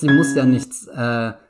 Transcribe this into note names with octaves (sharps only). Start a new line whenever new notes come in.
C#3 G#6